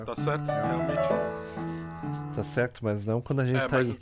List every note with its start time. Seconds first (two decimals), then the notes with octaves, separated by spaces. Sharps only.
0.18 D3
0.48 D5 F#5
0.64 E2
0.79 E5
0.89 D5
0.97 C#5 E5
1.10 A3 B4 D5
1.57 E2
2.03 D3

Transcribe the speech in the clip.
Tu tá certo, É. realmente. Tá certo, mas não quando a gente É, tá mas, aí.